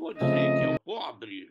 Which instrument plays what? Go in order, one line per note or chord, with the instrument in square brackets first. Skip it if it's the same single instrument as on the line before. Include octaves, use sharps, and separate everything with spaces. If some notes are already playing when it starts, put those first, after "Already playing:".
[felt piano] C#3 F3 A3 C4 [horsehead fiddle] D#5
[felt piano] C3 D#3